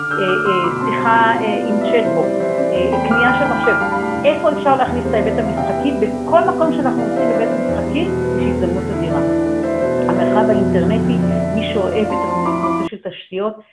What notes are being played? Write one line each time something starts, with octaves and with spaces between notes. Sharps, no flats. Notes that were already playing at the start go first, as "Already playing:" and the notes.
Already playing: D3 D6 F6
D4 E6 G6
A3 D6 F6
D3 C6 E6
B2 B5 D6
C4 A5 C6
G3 A5 C6
F4
A2 F5 A5
B3 D5
G3 D5
E5
E4 D5
C3 C5
G3 D5
E3 C5 E5
C4 D5
E2 C5
A3 G5 B5
D3 D6 F6
D4 G5 B5
A2 G5 B5
D4 D6 F6
G3 F5 A5
B5
A2 F5 A5
C3
D4
G3
C3
E2
A3 C5
D3 D5
E5
D4
F5
C3 E5 G5
B3
G3
C3
C3
B3
E3
C3
E3 D5 F5
D4 C5 E5
B3 D5
E3 C5
E2
G3
B2
B3
E2
A3
D3
E4
E3 D5
D4 D5
A3 D5
E3 C5 E5
B2 C5
B3 D5
G3 C5 E5
B2
F2
F3
D3
F2
D3 D5
E5
D4 D5
A3 D5
F4 D5
A2 D5 F5
C4 A5 C6
F3 A5 C6
E4 B5 D6
B5 D6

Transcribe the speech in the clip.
אה, אה, שיחה אה, עם צ'טבוק, קנייה של מחשב, איפה אפשר להכניס את ההיבט המשחקי? בכל מקום שאנחנו עושים היבט משחקי, יש הזדמנות אדירה. המרחב האינטרנטי, מי שאוהב את הנושא של תשתיות,